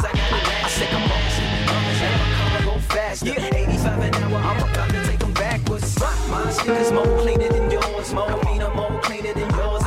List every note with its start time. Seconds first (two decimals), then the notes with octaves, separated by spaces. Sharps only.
0.16 D3 E3
3.42 G4 C5
3.67 A#2 D3 F3 F#3 G#3 B3
3.95 E3 F4 A#4
4.18 E2
6.68 A#3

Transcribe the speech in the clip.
I got it mastered, I'm mastered, mastered. And my car go faster. 85 an hour, I'm about to take 'em backwards. My sneakers more cleaner than yours. More meaner, more cleaner than yours.